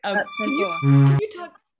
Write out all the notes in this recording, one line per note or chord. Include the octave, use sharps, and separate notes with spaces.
D6
C#3